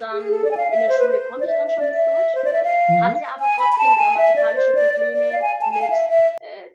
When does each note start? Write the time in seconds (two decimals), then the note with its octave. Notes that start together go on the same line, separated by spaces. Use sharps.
0.12 G#4
0.31 A4
0.44 D5
0.51 G#5
0.57 F5
0.70 E5
0.89 C5
0.99 B4
1.09 C5
1.40 D5
1.47 E5
1.67 E5
1.79 D5
1.93 E5
2.35 C5
2.44 D5
2.53 E5
2.63 F5
3.40 G#5
3.59 B5
3.72 B5
3.78 A5
3.98 G#5
4.17 E5
4.36 D5
4.55 C5
4.75 D5
4.94 D5
5.13 D5
5.32 F5
5.42 G#5
5.61 A5
5.71 G#5
5.82 F5
5.90 E5
6.09 E5